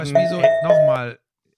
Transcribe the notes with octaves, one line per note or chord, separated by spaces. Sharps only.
E5
E5
D#5